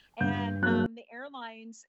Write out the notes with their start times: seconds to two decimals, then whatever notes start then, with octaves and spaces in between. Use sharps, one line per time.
0.21 G2 G6
0.62 F#3 A#3 F#6